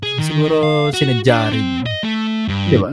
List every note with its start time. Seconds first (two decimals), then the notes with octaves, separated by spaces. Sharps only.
0.03 G#4
0.19 D#3
0.63 F5
0.94 F#4
1.28 D4
1.52 C4
1.86 D#5
2.03 A3
2.48 G2